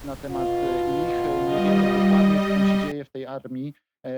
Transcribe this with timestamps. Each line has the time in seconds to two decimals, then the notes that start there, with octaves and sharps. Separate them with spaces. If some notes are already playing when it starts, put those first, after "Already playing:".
0.30 B2 F4
1.45 G3 D#5